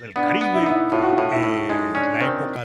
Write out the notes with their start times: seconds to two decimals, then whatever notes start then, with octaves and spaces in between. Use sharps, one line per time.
0.16 B3 D4
0.41 B3
0.54 E4
0.62 D#4
0.66 B3 E4
0.92 A2 F4
1.02 F#4
1.13 F4
1.18 A2
1.31 E4
1.43 A2
1.70 G#3 D#4
1.95 C#4 D4
2.21 D#3 C4